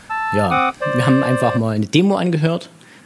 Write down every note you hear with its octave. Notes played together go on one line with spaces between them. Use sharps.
A5 E6
C4 F#5 D6 D#6
C5 D5